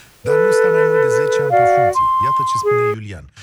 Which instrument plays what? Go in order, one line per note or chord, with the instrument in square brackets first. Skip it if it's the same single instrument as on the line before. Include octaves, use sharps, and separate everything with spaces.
[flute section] A4 B4
F#4 D5 F5
C6
G#4